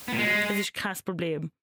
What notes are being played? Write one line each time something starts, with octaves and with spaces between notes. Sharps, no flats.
B3
A#2
G#3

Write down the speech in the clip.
Mhm. Es ist kein Problem.